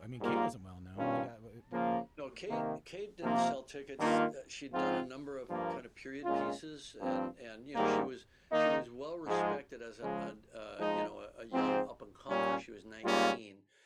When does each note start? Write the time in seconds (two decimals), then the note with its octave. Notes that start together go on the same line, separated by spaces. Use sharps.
0.20 G#2 G3 A#3 F4
0.95 G2 D#3 G3 C#4 F4
1.71 C#3 F3 A#3
2.46 C3 D#3 A#3
3.22 C3 F3 A#3 F4
3.98 G2 D#3 A#3 F4
4.73 G#2 F3 C4 F4
5.49 G2 F3 A#3
6.24 A#2 G#3 C#4 F4
7.00 G2 F3 C4
7.75 G#2 D#3 G3 A#3
8.52 D#3 A#3 D#4
9.27 G#2 F3 G#3
10.02 C#3 F3 G#3
10.78 F3 G#3 D#4
11.53 G#2 F3 C4
12.28 A#2 G3 C#4
13.04 G#2 G3 A#3 C#4 F4